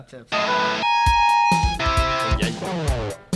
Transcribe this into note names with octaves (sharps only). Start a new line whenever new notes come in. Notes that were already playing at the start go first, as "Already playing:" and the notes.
F#2 A2 D#5
B4
G#5 A#5
C3 E4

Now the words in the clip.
בסדר, בסדר. Ajayo.